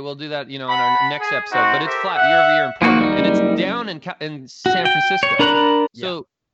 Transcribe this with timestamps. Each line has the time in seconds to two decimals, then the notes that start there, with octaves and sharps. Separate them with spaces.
0.69 F#5 A5 B5
1.20 G#4
1.52 C4 D#4 F#4
1.86 G4 A4 A#4 C5 E5
2.14 E5 F#5
2.82 D#2 F3 A#3 F#4
3.00 G3 D#4
3.17 F#1
4.66 F#4
4.85 G5
5.23 C#5
5.39 D4 A#4 A#5 B5 F#6